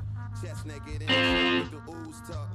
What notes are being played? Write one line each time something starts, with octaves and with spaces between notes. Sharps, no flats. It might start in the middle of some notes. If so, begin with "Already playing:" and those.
F3 C4